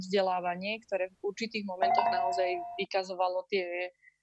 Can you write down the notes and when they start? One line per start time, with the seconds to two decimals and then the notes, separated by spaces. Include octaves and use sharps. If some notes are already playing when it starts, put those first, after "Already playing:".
1.82 F5
1.90 F#5
1.98 A#5
2.06 F5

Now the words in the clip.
vzdelávanie, ktoré v určitých momentoch naozaj vykazovalo tie